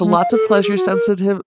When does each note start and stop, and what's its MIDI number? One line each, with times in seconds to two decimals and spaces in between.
0.03 0.14 56
0.18 0.28 77
0.31 0.45 69
0.49 0.59 69
0.63 0.74 68
0.76 0.86 66
0.92 1.06 70